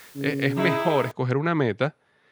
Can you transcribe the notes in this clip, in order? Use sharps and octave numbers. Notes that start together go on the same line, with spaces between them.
C#3
D#4 E4 G#4